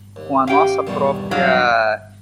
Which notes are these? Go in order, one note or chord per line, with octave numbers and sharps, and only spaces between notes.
D#2
C#4 G4 F5 G5
E2 G2 B2 D#3 G3
F#3 D4 F5